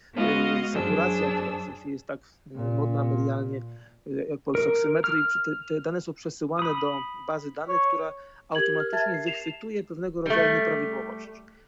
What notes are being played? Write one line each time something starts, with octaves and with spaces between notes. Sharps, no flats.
G#3 B3 F#4 D#5 F5
F#2 D4 G#4 C5 E6
A#2
A#4
F6
B5 D#6
C#5
G4 A#4 G#6 F#7
F6
E5 A5 G#6 A6
C7
C7 E7 F7
G3 A3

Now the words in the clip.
y, saturacja, która w tej chwili jest tak y, modna medialnie y, jak pulsoksymetry. Te, te dane są przesyłane do bazy danych, która automatycznie wychwytuje pewnego rodzaju nieprawidłowości.